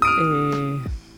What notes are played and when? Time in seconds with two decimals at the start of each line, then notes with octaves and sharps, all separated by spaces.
0.02 D#6
0.05 D7
0.07 F6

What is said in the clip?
E,